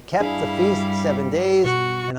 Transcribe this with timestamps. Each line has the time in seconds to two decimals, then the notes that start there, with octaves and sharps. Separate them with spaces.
0.20 G2 G3 D4 E4 G#4 F5
1.64 B2 F#4 C#6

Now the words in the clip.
kept the feast seven days. And